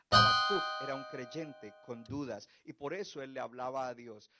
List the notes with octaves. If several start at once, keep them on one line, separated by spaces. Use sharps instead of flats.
D#5 F#5 G5 C6